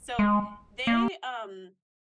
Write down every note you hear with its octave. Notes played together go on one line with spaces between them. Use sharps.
G#3
A#3